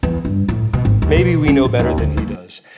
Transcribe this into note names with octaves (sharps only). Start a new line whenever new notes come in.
E2
G2
A2
B2
G#1
D#2
B2
C#4
A2
D#2
D2
A#3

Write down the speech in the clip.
Maybe we know better than he does.